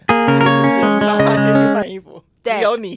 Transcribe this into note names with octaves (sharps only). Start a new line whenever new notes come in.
A#3 G#4
C#3 A#4
A#4
A#3 C#5
C#4
G#3
G#3
C#3 D#5
G#3
C#4